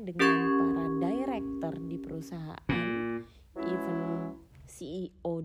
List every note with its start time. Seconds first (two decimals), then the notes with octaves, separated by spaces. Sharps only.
0.19 C#4 G4 A#4 C#6 G#6
2.69 A#2
3.56 E3 F#3 G#3 C#4 E4